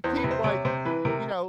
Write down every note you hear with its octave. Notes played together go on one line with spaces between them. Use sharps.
E2 C5
B4
C3
C5
C3 C#5
C3 C5
E3 B4
C3 A#4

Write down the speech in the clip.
keep, like, you know,